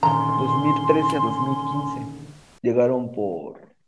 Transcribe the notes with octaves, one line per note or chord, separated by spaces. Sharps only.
A#2 D3 D#3 C#4 A#5 C6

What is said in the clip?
2013 a 2015 llegaron por,